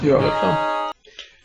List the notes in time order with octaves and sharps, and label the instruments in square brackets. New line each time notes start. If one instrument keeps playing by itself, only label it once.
[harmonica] C#4 G#4 D#6 [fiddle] D#4